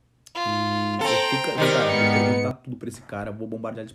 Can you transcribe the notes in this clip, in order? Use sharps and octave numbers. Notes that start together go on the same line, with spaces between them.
F4
C4 A4 C5 G5 A#5
D#3 G3 D#4 A#4
G#2 B3 C#7